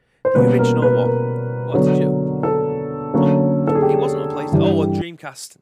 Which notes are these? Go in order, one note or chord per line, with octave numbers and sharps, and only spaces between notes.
C5
B2 G3 A#3 C#4 B4
A#4
B4
A#4
D3 F#3 B3
A4
D3 F#3 A#3 C#4
A4
G#4
G4
G2 E3 G3